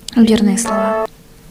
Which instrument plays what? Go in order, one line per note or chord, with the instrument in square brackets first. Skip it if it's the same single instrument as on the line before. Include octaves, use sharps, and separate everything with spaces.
[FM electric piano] A#3
[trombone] A4 [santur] C#5 D#5 E5 [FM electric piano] A5